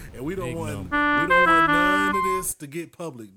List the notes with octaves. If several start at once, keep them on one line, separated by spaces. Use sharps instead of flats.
D4
C5
E4
D4
C6